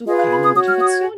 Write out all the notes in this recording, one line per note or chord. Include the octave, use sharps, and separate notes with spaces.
F4 G#4 B4 D#5
F5
B5
D#6
F#4 C#5 D#6
F6
D#6
G#6